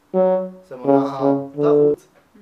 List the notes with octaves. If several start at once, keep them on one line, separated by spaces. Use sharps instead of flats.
F#3
C#3
C#3
D3